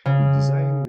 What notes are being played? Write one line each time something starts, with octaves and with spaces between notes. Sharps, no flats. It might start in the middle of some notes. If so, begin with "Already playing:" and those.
C#3